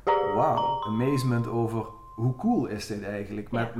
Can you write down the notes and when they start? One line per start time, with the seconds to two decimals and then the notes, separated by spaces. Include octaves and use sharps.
0.07 G4 G#4 D5 A#5
0.57 A#5
0.82 C6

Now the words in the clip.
wauw, amazement over hoe cool is dit eigenlijk, met, Ja.